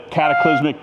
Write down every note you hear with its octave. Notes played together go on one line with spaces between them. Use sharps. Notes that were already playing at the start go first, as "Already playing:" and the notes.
F5